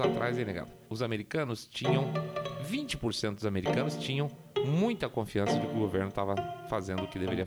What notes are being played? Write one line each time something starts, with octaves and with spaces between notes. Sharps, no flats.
C#3 F#3 A#3
D#3 F#3 A3 C#5
D5
D5
C#5
D3 F3 A#3
G#4
D3 F3 A#3
F4
D#4
A2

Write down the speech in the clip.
atrás, é negado, os americanos tinham 20% dos americanos tinham muita confiança de que o governo estava fazendo o que deveria